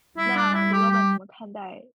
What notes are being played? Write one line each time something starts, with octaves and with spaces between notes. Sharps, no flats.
G3 E4
D4
E4
G4
G4